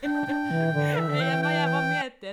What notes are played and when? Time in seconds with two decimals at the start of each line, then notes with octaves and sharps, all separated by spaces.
0.04 D4 G5
0.28 D4
0.51 E3
0.73 D3
0.97 E3 E5
1.08 D3
1.20 E3 G5
1.43 G5
1.66 G5